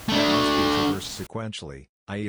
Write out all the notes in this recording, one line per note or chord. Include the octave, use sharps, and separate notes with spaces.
A3 D4